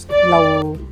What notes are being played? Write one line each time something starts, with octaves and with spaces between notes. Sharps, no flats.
D5